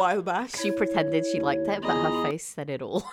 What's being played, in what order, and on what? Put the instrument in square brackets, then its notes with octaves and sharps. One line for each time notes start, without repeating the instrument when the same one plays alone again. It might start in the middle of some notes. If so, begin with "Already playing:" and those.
[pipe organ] E4 C#5
[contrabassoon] D#2
[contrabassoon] E2 [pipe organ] F4 A#5 B5 [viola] G#4 D#5